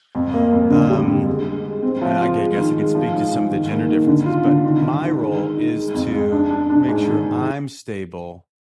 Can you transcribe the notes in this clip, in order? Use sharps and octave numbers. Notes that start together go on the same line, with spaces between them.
F2
A#3
F2
D3
G3
D3
G#3
G#3
G#3
C4
F3
F4
G#3
D#3
G#3
F3
G#2
G#2
D#3
A#3
D#3
D3
F4
D3
D#3
D#3
D#3
G#3
G#3
D#4
G#3
F2
G#3
D4
D4
D4
G#2
D#3
D#3